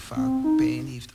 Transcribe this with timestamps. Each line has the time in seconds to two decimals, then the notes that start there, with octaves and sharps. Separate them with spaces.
0.16 C4
0.44 D#4